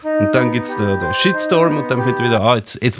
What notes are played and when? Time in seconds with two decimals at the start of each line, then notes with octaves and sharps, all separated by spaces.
0.04 D#4
0.37 B3
0.68 G4
1.01 C5
1.33 D#4
1.66 B3
1.98 G4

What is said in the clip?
Und dann gibt es den, den Shitstorm und dann findet er wieder, ah, jetzt, jetzt